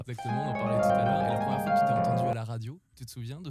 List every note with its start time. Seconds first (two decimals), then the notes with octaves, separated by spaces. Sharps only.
0.18 G5
0.28 G#3 G#5
0.44 C2
0.55 G3 C#5
0.66 D#5
0.75 G#1 F5
0.89 C4 G5
1.05 G#2 G5
1.20 G3 G#5
1.30 A#5
1.36 A#3 G#5
1.50 G#3 G5
1.66 C#4 F5
1.81 C#3
1.96 F1
2.12 F3